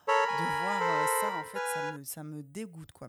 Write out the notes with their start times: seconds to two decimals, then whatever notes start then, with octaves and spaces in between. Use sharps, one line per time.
0.08 A4 A#4 C#5 B5
0.28 G#5
0.80 A4 C5
1.55 B4 G#5 F6